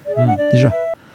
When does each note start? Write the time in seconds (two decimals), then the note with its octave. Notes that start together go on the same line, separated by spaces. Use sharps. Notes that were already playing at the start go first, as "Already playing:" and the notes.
0.06 G#4 D5
0.16 E5
0.22 D4
0.27 F#5
0.38 D4 D5
0.54 D4
0.70 B4 E5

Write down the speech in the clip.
Hmm. Déjà.